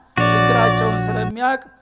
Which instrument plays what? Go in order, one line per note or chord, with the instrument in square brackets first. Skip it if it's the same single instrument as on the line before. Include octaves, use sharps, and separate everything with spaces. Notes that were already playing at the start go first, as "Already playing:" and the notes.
[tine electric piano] A#1 [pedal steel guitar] F#4 C#5 [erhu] D5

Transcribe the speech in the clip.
ችግራቸውን ስለሚያቅ